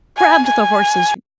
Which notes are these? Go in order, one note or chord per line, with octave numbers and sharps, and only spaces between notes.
G#5
G#5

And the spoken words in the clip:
grabbed the horse's